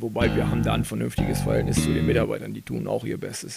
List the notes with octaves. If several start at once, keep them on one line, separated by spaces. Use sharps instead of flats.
G#1 D#2
F#1
D#2 C#3